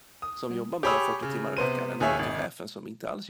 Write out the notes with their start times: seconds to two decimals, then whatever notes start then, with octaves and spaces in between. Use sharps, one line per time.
0.22 D#6
0.83 G4 G#4 C#5 B5 D#6 E6
1.22 C#3
1.57 C3 B3 C5 D#7
2.01 D#2 G#4 C#5 E5
2.19 G#1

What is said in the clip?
som mm. jobbar med det 40 timmar i veckan än att gå till chefen som inte alls